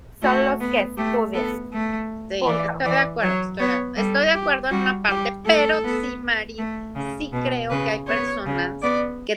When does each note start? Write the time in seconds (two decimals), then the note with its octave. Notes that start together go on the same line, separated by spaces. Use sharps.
0.22 A3 F#4
0.60 B3
0.97 A3 G4
1.34 B3 A4
1.73 A3
2.46 E3 D5
2.84 E3 D5
3.21 F#3 C#5
3.59 B3 C#5
3.96 G3 A4
4.34 G4
4.71 G3 F#4
5.08 G3 G4
5.46 A3 A4
5.84 B3
6.58 A3
6.95 C#3
7.33 B2
7.70 C#3 B4
8.08 B3 C#5
8.46 C#3
8.82 B3 D5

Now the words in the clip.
son los que estudian. Sí, estoy de acuerdo, estoy, de acuerdo en una parte, pero sí, Mari, sí creo que hay personas que